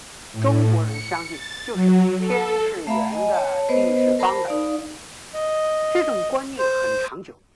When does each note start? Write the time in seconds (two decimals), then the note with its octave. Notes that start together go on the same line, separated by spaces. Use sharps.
0.32 A2
0.83 C#7
1.29 A6
1.73 F#3
2.18 A4
2.87 A3 E5 F5 A#5 B5
3.12 D#5 G#5
3.34 C#5 A5
3.68 B3 B4 C5 D#5
4.19 A#4 C5 A5 B5
4.46 D#4 D5 F5
5.34 D#5
6.58 C5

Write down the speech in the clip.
中国人相信就是天是圆的，地是方的，这种观念很长久，